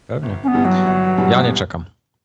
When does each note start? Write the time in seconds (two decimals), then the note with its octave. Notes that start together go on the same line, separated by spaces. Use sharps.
0.23 G1
0.43 C#4
0.48 B3
0.54 G2 E3 G3
0.65 F#3
0.86 G1
1.17 G2 E3 G3
1.41 B3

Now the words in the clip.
pewnie. Ja nie czekam.